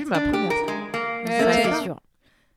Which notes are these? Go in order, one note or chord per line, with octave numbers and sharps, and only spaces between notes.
D4
G4
A#4
G#3
A#3
A3
A#3